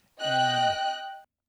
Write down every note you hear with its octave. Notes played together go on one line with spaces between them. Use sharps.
D#5 G5 F#6